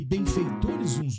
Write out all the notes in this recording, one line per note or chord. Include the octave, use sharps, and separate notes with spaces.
C#3
B2
A#2
G#2
A#2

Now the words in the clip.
benfeitores uns